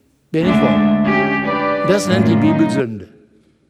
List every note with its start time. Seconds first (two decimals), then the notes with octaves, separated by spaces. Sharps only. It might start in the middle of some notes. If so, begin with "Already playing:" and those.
0.41 D2 D3 G#3 D4 E5
1.03 C#4 G4
1.42 D4 G4 B4 D5
2.05 F#2 A2 G#3 A#3 F4
2.45 D#4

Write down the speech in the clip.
wir nicht wollen. Das nennt die Bibel Sünde.